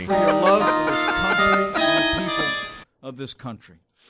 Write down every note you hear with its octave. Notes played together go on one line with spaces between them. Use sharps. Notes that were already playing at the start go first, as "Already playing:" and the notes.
G3 D#4
A#3 D#4 F4
A4 F5
G3 D#5
D#4 E4 D#5 G5 G#5
G#4 D5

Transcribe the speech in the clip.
you for your love for this country and the people of this country.